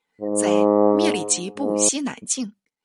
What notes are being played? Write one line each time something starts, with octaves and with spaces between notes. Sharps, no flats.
G#2
G#2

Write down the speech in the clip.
在灭里吉布西南境，